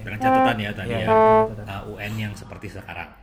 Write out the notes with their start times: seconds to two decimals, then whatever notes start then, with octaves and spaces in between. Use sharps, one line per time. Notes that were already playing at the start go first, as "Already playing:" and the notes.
0.21 C4
1.08 A3